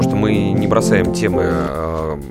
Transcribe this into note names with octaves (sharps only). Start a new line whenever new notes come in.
C3
F3 A3
C3
F3 A3
F3
C4 G4 A#4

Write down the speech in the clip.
что мы не бросаем темы а,